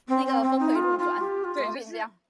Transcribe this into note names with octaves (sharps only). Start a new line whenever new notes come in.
C4
C4
C4
D#4
F4
F4
G4
F4